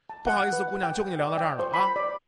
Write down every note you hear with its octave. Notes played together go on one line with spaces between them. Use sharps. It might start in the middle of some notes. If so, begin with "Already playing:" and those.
A5
F#5
B4
G5
D5
G5
C5
B5
D5